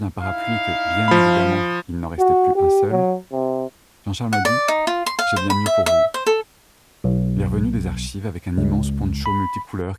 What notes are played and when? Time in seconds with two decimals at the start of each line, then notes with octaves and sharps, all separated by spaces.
0.21 D#4 E4 F5
1.08 F3 B5
2.19 F#4
2.55 G4
2.91 F#3
3.32 C3
4.33 F#5
4.45 D5
4.68 D#4
4.87 F4
5.06 C6
5.19 F5
5.36 C5
5.50 B5
5.66 E5
5.86 E5
6.14 C5
6.26 A4
7.04 B1
8.57 C#2
9.26 B5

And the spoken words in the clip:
d'un parapluie et que, bien évidemment, il n'en restait plus un seul, Jean-Charles m'a dit J'ai bien mieux pour vous. Il est revenu des archives avec un immense poncho multicouleur